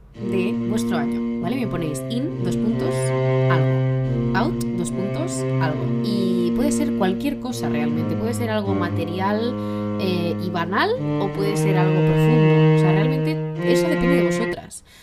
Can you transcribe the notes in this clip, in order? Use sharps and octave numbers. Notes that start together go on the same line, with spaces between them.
A#2
A#2
C3
A#2
C3
A#2
A#2
C3
C3
A#2
A#2
G#2
G2
G#2
D3
D#3
F3
F3